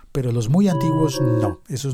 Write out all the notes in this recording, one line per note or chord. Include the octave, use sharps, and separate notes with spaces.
C3 E4 C#5 B5
D#4 E4 F#4 C5 C#5